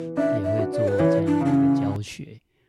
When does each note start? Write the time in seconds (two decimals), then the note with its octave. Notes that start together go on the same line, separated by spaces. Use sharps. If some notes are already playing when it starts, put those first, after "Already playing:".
Already playing: E3 B3
0.17 D4 E5
0.44 E5
0.59 F#4
0.72 D5
0.88 B4
0.99 E3 C#5
1.27 D4
1.41 C#3 D4
1.54 C#4